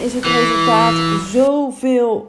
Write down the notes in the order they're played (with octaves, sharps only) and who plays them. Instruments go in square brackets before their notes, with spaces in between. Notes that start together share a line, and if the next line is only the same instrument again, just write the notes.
[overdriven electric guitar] E3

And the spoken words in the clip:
is het resultaat zoveel